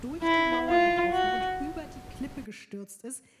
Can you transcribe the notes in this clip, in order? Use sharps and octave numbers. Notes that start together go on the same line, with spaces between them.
E4
F4
F#4